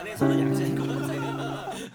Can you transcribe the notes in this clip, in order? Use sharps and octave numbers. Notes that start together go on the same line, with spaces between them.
C#3 C#4 D#4 E4 G4